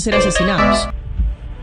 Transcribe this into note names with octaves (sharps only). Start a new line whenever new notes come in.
B1 C5 D5
C#5 D#5
B2 G#3 D5 E5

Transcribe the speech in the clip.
ser asesinados.